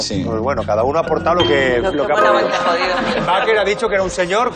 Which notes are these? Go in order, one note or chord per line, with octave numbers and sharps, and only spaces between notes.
F#2 D#3 G#3
F#1 F2 E3 F#3 C5
F4 G7
C5 D#5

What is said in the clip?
Sí. pues bueno, cada uno ha aportado lo que, Lo que lo que ha podido. buenamente ha podido. Baker ha dicho que era un señor,